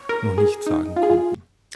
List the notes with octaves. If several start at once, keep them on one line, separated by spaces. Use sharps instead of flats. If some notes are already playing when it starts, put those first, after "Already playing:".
Already playing: C#5
A#4
G#4
D#4
F4
G#4
F4